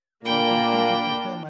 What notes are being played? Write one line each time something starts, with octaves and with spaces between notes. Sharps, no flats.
A#2 A#3 D4 G5 B5